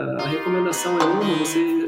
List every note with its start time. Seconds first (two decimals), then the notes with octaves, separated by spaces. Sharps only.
0.19 D#4 F4 G4
0.70 B3 F#4 G#4
1.00 D#3 F3 D4 G5
1.21 D#3 D#4 E4